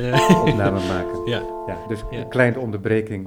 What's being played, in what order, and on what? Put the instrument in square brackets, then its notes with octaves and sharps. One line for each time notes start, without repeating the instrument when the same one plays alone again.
[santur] A3 F4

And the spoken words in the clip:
eh, opname maken. ja. Ja, dus Ja. een kleine onderbreking,